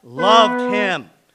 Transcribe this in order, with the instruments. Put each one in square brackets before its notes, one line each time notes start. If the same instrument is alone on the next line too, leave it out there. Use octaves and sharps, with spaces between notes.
[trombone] B3 [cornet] B4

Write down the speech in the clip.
Loved him.